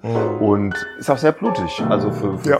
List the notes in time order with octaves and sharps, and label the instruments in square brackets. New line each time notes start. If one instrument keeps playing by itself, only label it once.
[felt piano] C4 D#4 F4 F#4 B4 C#5
F#6 A6
C5 C#5 G#5 A5 D6
B1 G2 B2 D#3 A3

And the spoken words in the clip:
Mhm. Und ist auch sehr blutig. Also für, für, Ja.